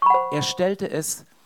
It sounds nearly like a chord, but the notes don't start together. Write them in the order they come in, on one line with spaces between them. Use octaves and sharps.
C#6 B5 F#5 C5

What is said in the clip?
er stellte es